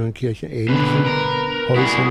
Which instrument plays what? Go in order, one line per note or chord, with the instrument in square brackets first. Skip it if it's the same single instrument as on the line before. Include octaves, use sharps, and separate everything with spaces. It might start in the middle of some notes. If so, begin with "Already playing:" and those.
[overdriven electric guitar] B2 D3 [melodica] B4
[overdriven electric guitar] A#4
[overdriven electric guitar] G3 E4 [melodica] F#4 G#4 F#5